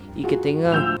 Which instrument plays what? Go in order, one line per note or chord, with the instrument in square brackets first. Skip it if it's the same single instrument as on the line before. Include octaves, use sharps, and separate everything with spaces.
[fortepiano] F4 F#4 G#4
[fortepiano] D2 F3 [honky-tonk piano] E6 G6 F7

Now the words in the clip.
y que tengan